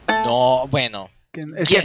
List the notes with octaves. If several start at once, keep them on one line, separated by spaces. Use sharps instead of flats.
A3 A4 A5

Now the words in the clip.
No, bueno, que- es que Yes.